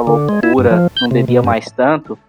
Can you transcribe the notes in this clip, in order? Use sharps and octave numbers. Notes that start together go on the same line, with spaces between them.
D3
G#3
E4
G2
F3
G6
C3
B2
G2